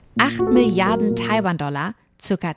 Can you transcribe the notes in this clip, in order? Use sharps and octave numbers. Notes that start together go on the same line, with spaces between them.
A#2
A3 F#4
A4
F#4
A#2
F#3 A#4
A#2